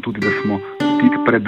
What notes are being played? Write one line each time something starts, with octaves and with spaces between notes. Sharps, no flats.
G4
D4